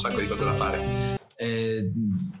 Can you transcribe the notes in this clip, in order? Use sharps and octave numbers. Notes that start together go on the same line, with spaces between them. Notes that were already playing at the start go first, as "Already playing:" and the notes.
Already playing: G3
B3
C#2 A3
C#3 G3
C#2
B2